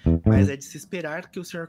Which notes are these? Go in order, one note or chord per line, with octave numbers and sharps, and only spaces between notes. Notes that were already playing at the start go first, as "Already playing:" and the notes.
E2
A2
G2